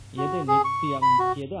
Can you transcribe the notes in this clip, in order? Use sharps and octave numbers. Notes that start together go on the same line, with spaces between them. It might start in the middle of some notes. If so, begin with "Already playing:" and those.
F#4
G#4
C#6
B5
F#4